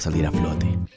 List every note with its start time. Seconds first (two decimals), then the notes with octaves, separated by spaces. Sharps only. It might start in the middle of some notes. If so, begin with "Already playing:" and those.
0.12 G2 D3
0.33 G3 A#3
0.55 F2 G#2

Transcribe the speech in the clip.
salir a flote.